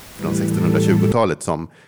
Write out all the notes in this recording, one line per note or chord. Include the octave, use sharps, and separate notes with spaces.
A2 E3 G3 B4
A4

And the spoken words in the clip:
från 1620-talet som